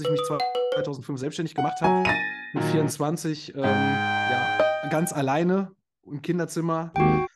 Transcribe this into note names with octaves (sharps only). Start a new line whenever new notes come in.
B4
D#6
F#5
B4
C5
F#5
F#3 G#5
A6 A#6 D#7
A#2 D#3 F#3
G#2 G5
D#5
G#1 D#2 F#4 G4 G5